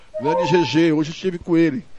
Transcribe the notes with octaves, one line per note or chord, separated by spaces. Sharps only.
D#5
A#5
C5
A5